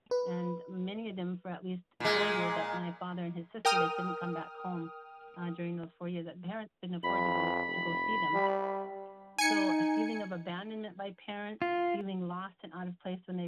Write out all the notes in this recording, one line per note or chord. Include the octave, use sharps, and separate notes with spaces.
B4
A#2 G#3
A#4 G5 D#6 F6
F2 B5
F1
G3
D#4 G#5 C#7
F4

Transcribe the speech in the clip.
And many of them for at least four years, like my father and his sister, they couldn't come back home uh, during those four years. That parents couldn't afford to go to go see them. So a feeling of abandonment by parents, feeling lost and out of place when they